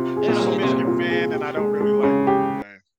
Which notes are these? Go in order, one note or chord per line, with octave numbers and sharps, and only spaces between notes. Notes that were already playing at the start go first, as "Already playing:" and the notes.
Already playing: C3 F4
G#4
A#2
G3
C3 A#3
F4
G#4
G4
G#3
G#3
C#3 C#4
G4